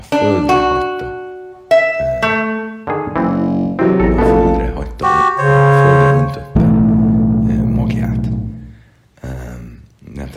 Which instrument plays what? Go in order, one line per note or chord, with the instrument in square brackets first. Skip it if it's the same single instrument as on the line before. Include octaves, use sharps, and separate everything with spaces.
[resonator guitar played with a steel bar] D4
F#4
E5
A3
[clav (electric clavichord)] D3 D#3 G#4
[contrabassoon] F#1 [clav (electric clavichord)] E3 C4
[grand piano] C3 F#3 [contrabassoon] E3 [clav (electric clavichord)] C4
[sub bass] A1 [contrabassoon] E2 [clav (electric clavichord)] A4 A#5
[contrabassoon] F#1 [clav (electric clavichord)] B2 B3 [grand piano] F4 A4
[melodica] F#4 G4
[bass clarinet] C#3 [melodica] C5 C#5
[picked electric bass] B1 A2 E3 A3